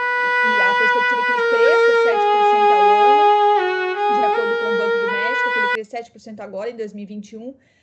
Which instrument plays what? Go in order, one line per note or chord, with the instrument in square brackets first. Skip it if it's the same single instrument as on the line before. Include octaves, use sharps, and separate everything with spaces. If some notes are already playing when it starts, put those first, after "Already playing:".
Already playing: [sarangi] B4
A#4
G#4
F#4
G#4
A#4
B4